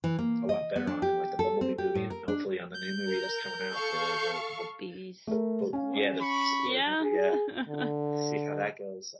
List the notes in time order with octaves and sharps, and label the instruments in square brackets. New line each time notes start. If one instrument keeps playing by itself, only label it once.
[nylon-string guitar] E3
A#3
D#5
B3
D4
G4
A4
C4
G4
A2
A#4
D4
[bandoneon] G6
[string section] A#4
A4 F5 C#6
[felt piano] A3 A#4
C#4 F5
[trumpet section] B5 C#6
[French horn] G#4
D3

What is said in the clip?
a lot better on in like the Bumblebee movie and hopefully on the new movie that's coming out, the, the, the, Bees. oh, yeah, the Beast Mode Yeah. movie, yeah see how that goes.